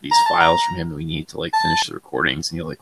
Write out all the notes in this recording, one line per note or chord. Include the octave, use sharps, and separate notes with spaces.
A#5
A5
A#5
A5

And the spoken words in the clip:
these files from him that we need to like finish the recordings and he like